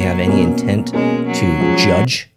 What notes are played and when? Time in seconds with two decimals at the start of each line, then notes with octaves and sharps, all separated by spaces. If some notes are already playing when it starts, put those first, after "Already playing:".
Already playing: B2 F#3 A#3
0.27 B2 A#3 C#4
0.94 B2 G#3 A#3 C#4
1.27 F#3
1.60 F3 G#3 C#4